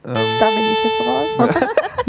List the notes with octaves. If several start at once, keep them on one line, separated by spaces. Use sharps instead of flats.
A4